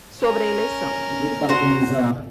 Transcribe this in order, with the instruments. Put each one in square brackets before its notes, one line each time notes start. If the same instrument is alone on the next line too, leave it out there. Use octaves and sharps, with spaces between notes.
[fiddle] C#4 A#4
[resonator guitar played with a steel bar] F#4 C5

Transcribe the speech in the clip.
sobre a eleição. Quero parabenizar